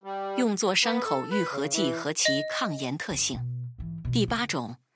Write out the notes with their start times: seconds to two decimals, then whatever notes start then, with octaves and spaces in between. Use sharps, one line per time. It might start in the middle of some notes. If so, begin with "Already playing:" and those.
0.04 G3
0.84 B3
1.05 A4
1.31 B4
1.52 C#3
1.74 E3
2.25 D#5
3.10 G1 D3
3.34 B2
3.78 G#2 E3
4.05 B2 F3
4.28 C#3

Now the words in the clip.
用作伤口愈合剂和其抗炎特性。第八种，